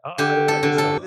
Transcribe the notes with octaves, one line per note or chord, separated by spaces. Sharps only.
D3 G4
A4
D3
A4